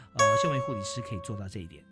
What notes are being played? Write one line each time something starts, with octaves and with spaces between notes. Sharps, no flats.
C#5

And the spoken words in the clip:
呃，秀梅护理师可以做到这一点。